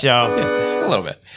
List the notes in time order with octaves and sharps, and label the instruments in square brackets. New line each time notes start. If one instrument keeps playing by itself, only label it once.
[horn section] B3 D4 G#4 B4 D5 F#5